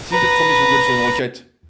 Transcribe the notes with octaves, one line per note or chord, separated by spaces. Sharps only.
B4 A#5